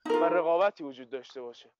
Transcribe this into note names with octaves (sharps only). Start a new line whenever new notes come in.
D#4 F4 A#4